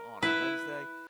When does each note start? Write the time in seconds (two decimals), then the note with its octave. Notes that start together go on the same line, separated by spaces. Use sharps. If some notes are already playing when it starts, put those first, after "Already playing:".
Already playing: A#4
0.23 E4 B4